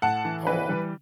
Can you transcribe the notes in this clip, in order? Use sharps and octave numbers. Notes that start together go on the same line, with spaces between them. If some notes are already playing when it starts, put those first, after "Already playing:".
A2 F#5 A5
E3
E3 B4
G3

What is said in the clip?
ja,